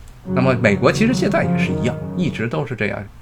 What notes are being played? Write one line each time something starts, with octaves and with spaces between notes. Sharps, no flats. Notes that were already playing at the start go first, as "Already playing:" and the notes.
F#2 C#3 F#3
F#3
D#2 C#3
F#3
F#2 C#3 F3
D#3
F#2 C#3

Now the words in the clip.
那么美国其实现在也是一样，一直都是这样。